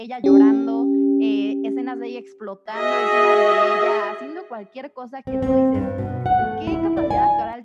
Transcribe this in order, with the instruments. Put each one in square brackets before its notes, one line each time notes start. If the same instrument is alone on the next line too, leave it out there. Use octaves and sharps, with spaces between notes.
[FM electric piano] C#4 G4
[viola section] F#4 G#4 D#5 E5
[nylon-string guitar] C4
C4
G2
B2
F#5
A3
E4
D5
G#5